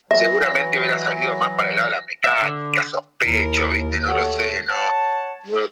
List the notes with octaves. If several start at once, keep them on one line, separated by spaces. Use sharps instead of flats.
E3 F#3 E5 A#6
E5
D3
D#2 E4 A#4
A3 F#4 G4 A4 C#5 F#5
C#5 F#5 A5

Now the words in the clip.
seguramente hubiera salido más para el lado de la mecánica, sospecho, ¿viste? No lo sé, no, no lo